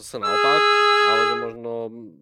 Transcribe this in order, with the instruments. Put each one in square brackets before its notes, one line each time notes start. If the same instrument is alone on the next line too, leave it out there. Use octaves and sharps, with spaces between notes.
[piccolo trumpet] G#4 [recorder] E6